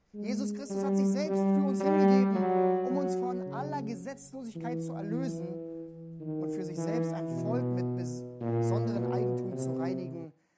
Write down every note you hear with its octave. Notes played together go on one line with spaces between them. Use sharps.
G#3
G3
G3
G3
F#3
F#3
C#3
E3
E3
D#3
E3
B2
A#2
B2
C3